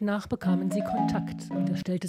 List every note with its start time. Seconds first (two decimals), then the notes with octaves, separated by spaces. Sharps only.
0.43 F#3 C#4
0.71 D#5
0.80 E5
0.89 F#5
0.97 E3 A3 C#4 G#5
1.51 D#3 F#3 C#4